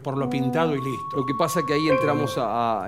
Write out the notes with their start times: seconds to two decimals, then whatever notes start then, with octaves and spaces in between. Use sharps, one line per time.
0.18 B3
0.75 C#6
1.89 C5 D7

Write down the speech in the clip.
por lo pintado y listo. Lo que pasa es que ahí entramos a,